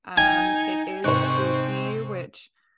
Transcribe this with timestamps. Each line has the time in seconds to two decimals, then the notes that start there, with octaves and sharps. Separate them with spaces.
0.17 D#4 G5 G#5
1.04 G#2 C3 C4 C5 C#6 F#6